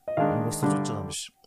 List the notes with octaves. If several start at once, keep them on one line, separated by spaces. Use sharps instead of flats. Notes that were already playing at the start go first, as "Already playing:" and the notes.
D#5
D#3 G#3 D4 F5
G2 D3 G3 D4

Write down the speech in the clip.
нуусаржуулж байгаа юм биш.